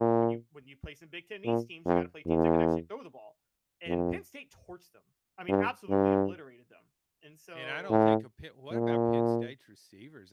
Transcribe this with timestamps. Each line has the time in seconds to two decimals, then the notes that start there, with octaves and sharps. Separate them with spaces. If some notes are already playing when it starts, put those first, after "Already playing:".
Already playing: A#2
1.45 A#2
1.86 F2
2.27 E2
3.87 F2
5.49 G2
5.90 G2
7.91 A2
8.72 A#2